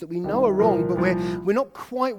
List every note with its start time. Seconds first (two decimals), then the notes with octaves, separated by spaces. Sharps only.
0.24 C2 C3 D#3
0.59 C2 A#2 F3 A#4
0.95 C2 A#2 F3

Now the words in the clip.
that we know are wrong, but we're, we're not quite